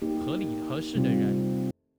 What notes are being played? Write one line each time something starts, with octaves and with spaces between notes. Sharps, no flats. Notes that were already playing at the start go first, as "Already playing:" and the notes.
A#3 D#4 G4
C3 G3 C4 F4